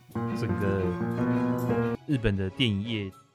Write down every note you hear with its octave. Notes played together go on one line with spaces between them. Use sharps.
A#2
A#2
F3
F3
F3
A#2
B2 B3
B2
B2
A#2 A#3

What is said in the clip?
整个日本的电影业